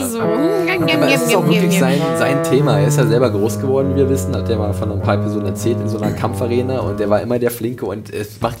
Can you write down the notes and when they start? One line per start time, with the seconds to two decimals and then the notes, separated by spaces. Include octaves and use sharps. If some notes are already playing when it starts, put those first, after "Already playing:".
0.19 E3
0.79 E3
1.39 F3
1.99 E3
2.59 D3
3.19 G#2
3.79 F#2
4.99 G#2
5.59 G#2
6.20 G2
6.80 G#2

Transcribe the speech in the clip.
du, so. hm, Aber es ist auch wirklich sein, sein Thema. Er ist ja selber groß geworden, wie wir wissen, hat er mal von ein paar Episoden erzählt, in so einer Kampfarena und der war immer der Flinke und es macht